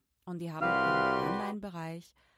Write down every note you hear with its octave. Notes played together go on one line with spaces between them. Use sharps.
C2 F#4 G4 B4 D5 F5 C6